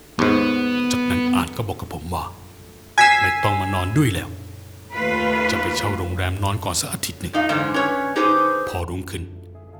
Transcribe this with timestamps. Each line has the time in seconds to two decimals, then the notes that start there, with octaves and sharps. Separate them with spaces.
0.19 D#2 G#2 B3
2.98 G#5 E6 G#6 B6 C7
4.93 D#2 A3 F4 B4
7.33 A#2 D#4 F5
7.49 G#2 D3 E3
7.74 C#4 B4 C#5
8.16 D#4 G4 G#4 B4 C5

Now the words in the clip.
จากนั้นอาจก็บอกกับผมว่าไม่ต้องมานอนด้วยแล้วจะไปเช่าโรงแรมนอนก่อนสักอาทิตย์หนึ่งพอรุ่งขึ้น